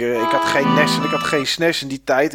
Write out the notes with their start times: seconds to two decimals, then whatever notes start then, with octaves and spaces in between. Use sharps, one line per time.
0.15 E4 G#4
0.60 E3 A3 B3 G4 D5
0.98 D5 E6